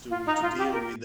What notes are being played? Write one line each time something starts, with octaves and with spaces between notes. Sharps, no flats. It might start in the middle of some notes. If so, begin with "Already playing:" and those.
F4
D#4
F4
G4
A#4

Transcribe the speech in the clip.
to to deal with